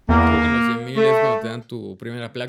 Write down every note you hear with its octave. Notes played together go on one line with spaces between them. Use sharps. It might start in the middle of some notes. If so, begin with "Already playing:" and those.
E2 A#3
A3